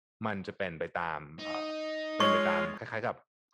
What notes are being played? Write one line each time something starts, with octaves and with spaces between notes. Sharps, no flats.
D#4
G#3 F4 C#5 C#6